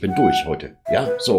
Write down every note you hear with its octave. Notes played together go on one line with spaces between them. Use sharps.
F#5
E5
B4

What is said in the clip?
bin durch heute. Ja, so.